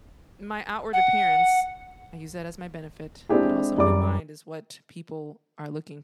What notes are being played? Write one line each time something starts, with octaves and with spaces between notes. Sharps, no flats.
F#5
G#3 C4 D4 E4 G4 G#4
F#2 G3 G#4 D5 D6